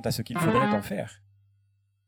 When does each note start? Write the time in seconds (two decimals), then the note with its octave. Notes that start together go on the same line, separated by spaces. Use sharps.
0.35 F3
0.42 E3
0.48 A3
0.55 C4
0.61 G#3